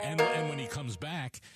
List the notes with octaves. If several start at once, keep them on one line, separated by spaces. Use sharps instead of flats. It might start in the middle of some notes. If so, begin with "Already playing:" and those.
Already playing: G#3
B2 A#3 A#4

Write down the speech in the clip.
And, and when he comes back,